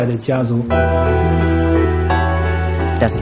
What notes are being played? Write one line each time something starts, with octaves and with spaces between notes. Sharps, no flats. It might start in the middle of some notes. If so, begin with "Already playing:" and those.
A#2
B2
E3